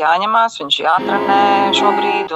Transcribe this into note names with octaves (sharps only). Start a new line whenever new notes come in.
G#2 C4 C#4 E4 F4 G#4 A#5
G#3 G4 G#5